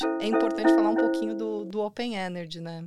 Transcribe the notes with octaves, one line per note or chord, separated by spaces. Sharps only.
C#4 E4 A4 C5 E5
C#4 E4 A4 C5 E5
C#4 E4 A4 C5 E5
C#4 E4 A4 C5 E5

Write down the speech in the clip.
é importante falar um pouquinho do, do Open Energy, né?